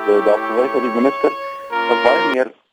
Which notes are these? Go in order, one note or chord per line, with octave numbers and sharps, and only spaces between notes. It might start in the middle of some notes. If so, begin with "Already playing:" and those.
Already playing: A3 E4 G4
C#5
A#3 C#4 F4 A#4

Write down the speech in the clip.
uh, daarop gewys dat die minister was baie meer